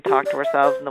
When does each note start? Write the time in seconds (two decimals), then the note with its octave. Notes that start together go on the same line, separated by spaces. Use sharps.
0.06 G4
0.26 D5
0.44 E5
0.63 C5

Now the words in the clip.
talk to ourselves and the